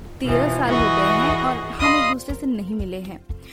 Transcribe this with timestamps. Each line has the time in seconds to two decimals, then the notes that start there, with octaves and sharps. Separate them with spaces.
0.24 B2 E3 F3
0.67 E3 F#4 G#4 D#5
1.79 D#5 F5 B5 C6 D#6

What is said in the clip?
तेरह साल हो गए हैं और हम एक दूसरे से नहीं मिले हैं।